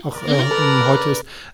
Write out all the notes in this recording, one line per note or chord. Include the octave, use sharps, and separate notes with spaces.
A#4 D5
A4 B4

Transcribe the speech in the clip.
auch äh, mhm. heute ist.